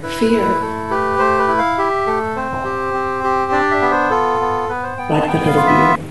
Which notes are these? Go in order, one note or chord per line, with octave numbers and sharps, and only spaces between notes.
E4 B4
B4
E4
B4
A3 A4
G4 B4
A3 C5
B4
E4
F5
G4 E5
A3 A4
C4 C5
G4
C4
G4
D4 D5
E5
B3
C5
F4 A4
B3
B3 B4
C5
B3 G5
A5
B3 G5
F5
F4
E5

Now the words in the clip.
Fear. Like the little deer.